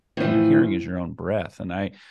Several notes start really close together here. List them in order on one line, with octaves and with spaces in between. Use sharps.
A2 F3 E3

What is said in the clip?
thing you're hearing is your own breath and i